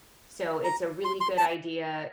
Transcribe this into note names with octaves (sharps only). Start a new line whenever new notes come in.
A#5
C6
C6
A5